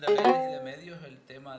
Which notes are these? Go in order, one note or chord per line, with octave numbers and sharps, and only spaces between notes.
G#3 G#4
G#3
B3 F#4
C4